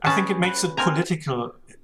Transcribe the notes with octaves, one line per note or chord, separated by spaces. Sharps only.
C#4 G#4 B4 A5
B4
C4 A#4 G#5 A#5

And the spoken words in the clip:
I think it makes it political